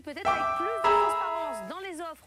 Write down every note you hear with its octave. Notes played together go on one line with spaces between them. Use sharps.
E5 G5 D6
G#4 E5 A#5 B5 E6